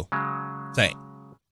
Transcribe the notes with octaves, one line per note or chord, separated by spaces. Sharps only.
C#3 F#3 G#3